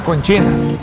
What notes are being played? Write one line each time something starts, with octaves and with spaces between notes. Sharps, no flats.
D2 D3 F3 A#3